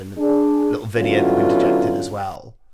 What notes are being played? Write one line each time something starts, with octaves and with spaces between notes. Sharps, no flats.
D4 G#4
B2 D3 F#3 C#4 E4 F4